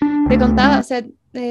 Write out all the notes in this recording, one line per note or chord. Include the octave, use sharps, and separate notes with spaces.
D4
C#2 A3
G#3 C#4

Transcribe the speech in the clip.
te contaba, o sea,